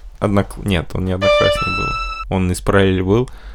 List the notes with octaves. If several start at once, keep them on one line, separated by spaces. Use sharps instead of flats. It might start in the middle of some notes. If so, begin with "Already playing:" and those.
D5
E6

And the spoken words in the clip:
однок- Нет, он не одноклассник был. Он из параллели был.